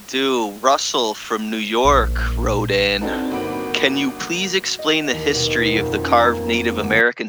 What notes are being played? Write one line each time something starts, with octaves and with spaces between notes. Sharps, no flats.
A#1
C4 D4 D#4 F#4 A4 B4
G1 A#3 F#4 B5 D6 D7
D#5
D#2
B2
F2
C#4
A#3
A#3
G1